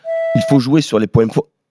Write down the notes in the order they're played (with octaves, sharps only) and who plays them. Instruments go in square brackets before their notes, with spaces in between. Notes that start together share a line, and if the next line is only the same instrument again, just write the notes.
[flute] E5